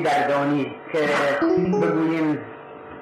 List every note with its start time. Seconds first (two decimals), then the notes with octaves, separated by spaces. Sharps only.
1.42 E4
1.49 F#4
1.57 F3
1.65 F#3
1.73 G#4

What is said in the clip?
در دانی که بگوییم